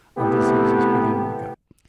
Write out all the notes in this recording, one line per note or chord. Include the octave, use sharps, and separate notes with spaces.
C3 A3 B3 E4 G4